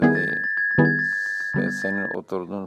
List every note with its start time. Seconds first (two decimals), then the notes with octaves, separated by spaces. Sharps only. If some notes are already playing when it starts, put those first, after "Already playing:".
0.02 D#3 G3 B3 E4 G#4 G#6
0.15 A6
0.29 G#6
0.44 A6
0.57 G#6
0.71 A6
0.78 D#3 G3 B3 E4 G#4
0.85 G#6
0.99 A6
1.13 G#6
1.26 A6
1.40 G#6
1.53 D3 G3 B3 A6
1.68 G#6
1.82 A6
1.96 G#6